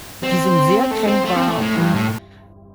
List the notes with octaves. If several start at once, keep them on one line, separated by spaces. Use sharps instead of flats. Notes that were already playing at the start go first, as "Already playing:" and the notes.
C4
A3
C4
A3
C4
A3
A2
G2
A2